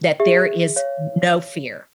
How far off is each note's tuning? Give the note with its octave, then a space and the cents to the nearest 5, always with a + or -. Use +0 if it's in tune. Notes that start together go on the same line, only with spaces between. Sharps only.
G#4 -30 E5 +0
C#5 +0 F5 -25